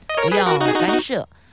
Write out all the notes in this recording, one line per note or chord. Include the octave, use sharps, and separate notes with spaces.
D#5
A#4 C#5
G#4 B4
F#4 A#4
D#4 F#4
G#4
D#4 F#4
D#4 F#4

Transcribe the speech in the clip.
不要干涉，